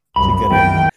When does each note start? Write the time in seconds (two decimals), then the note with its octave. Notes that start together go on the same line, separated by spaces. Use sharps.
0.16 C2 F#2 B5
0.51 E2 D#3 G5